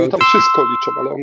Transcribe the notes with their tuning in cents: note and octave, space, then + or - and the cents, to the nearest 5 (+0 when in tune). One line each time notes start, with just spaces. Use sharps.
C6 -5 E6 +0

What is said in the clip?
wartość... tam wszystko liczą, ale on